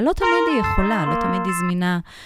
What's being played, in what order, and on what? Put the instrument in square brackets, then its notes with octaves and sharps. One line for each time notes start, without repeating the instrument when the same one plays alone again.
[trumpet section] A#4 [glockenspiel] C6
[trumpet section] A4
[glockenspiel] E6 A6 C7 E7
[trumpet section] D#4
[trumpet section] A#3 [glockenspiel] C6
[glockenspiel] E6 A6 C7 E7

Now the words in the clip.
לא תמיד היא יכולה, לא תמיד היא זמינה